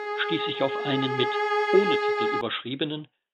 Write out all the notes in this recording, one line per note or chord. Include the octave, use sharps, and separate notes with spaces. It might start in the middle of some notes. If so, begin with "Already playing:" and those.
Already playing: G#4
G#4